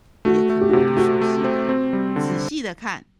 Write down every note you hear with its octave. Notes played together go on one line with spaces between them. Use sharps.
A3 F#4
A3
G4
F#4
C3 G4
A3 F#4
A3
C4
C4
G3
D3